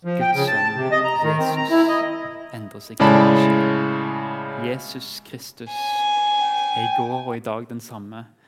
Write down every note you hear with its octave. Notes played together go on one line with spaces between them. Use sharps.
F3
G5
C#3
A5
C3
D#5
A#5
D#3
C4
A#5
E4
D#5
A2 C#3 G#3 D5 A5 B5
G#5
G5